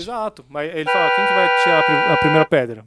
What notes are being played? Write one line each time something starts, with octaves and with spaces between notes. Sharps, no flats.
B4 G5 F6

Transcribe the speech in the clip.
Exato. Mas ele fala, quem que vai tirar a, pri- a primeira pedra?